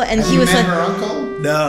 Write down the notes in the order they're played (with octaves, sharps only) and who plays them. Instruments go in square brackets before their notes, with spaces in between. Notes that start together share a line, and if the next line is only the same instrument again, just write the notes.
[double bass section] F3 [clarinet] F#4
[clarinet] G4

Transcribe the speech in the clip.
And Have he you was met like, her uncle? no,